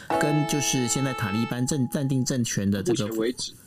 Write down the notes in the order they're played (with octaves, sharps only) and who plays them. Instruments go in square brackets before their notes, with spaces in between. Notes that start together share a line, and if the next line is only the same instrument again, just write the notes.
[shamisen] A3 B3 C#4 [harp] E4 E5 [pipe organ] A4 E6 [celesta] G#5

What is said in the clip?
跟就是现在塔利班正暂定政权的这个为止。